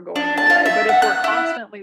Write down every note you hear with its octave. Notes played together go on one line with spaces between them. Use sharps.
D4
A5
F4
E5
F#5
F#6
E4